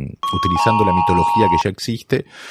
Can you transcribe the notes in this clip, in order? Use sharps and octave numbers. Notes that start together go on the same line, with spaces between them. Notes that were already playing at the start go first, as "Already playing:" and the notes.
C#6
G#5
A#5
G#5
A#5
A#5